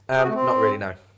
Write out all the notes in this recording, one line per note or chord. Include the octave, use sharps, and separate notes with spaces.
G#4
F#4
A3
C4